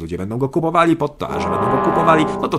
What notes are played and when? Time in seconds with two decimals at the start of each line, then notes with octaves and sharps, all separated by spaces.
1.30 B1 E2 C3 G3 G#3